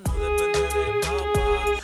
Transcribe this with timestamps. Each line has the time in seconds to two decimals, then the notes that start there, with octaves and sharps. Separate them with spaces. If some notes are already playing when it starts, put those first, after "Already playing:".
0.16 G#4
1.18 G#4